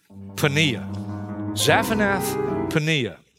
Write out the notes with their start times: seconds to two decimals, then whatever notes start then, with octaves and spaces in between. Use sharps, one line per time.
0.10 G2
0.29 G2
0.49 G2
0.69 G2
0.88 G#2
1.09 G#2
1.29 G#2
1.48 G#2
1.60 C5
1.68 C2 B4
1.89 C2
2.08 C2 G#4
2.16 G4
2.24 D#3 G#4
2.48 F#2 E4